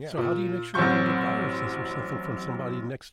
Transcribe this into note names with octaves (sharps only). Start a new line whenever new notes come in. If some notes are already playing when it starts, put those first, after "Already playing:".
A#2
A1 F#2 C4 C#6 G6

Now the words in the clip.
Yeah. So, how do you make sure you don't get viruses or something from somebody next